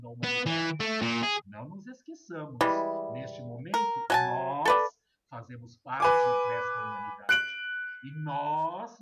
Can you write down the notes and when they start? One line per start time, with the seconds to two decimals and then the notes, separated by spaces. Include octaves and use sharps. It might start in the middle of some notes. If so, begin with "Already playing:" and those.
0.23 B3
0.46 E3
0.80 A3
1.02 A#2
1.23 G#4
2.61 E3 G3 G#3
3.74 A#4
4.10 F#3 G#5 A5
4.65 A4 B4 D5
6.00 B4 G#5 D6
7.29 F#6 D7 F#7